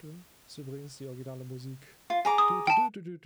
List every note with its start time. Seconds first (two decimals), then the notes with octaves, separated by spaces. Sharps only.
2.10 F4
2.25 G#4 A#5 D6
2.38 D#6
2.67 G5 A5